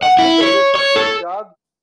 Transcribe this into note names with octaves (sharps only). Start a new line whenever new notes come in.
F#5
E4
C#5
C#5
A4